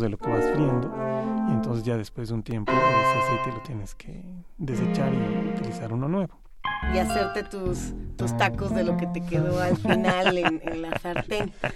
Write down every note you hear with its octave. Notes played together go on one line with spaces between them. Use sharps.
A#3 D4 D#4 F#4 A4 A#4
B2 D3 E3 F#3 A#3 C#4
C3 A3
A3 C4
C3 C5
F3 G#3 A#3
G#5 C6
C#2 E3 A3 F#5 C6
A1 G4 F5
E1
A#2
F1
A3
F3
D#3
G#2
A3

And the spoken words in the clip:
de lo que vas friendo y entonces ya después de un tiempo ese aceite lo tienes que desechar y utilizar uno nuevo. y hacerte tus tus tacos de lo que te quedó al final en, la sartén